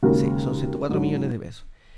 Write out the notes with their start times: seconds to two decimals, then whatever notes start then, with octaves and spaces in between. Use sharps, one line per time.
0.03 D#2 C#3 G#3 F#4 A#4
0.89 G#2 F#3 D#4 F#4